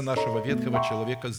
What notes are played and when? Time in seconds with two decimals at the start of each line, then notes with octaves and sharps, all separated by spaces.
0.16 A4 C#5 D#5 A#5
0.48 B2 A3
0.73 E5 F#5 G5 A#5 C6 C#6